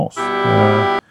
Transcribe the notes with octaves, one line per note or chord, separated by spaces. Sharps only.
B2 G3 E4 G4